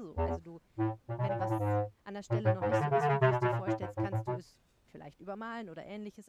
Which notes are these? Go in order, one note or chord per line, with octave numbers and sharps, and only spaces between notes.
E2
E2
A2
A#2
B2
A#2
A2
A2
G#2
A#2
A2
G#2
A2
D3
C#3
D3
C#3
C3
B2
B2
A#2
A2
G#2
A2
A2
B2